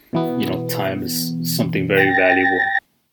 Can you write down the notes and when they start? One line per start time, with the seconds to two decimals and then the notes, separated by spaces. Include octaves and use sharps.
0.13 B2 E3 B3
1.97 G5 A6 A#6